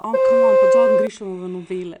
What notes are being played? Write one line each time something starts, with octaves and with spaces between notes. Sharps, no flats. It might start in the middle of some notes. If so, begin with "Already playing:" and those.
C5